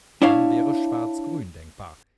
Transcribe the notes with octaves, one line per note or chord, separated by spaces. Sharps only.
D4 E4 C#5 F5